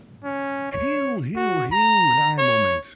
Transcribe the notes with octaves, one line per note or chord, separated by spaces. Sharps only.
C#4
C#5
F#4
A#5
C#5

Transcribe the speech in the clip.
Heel, heel, heel raar moment.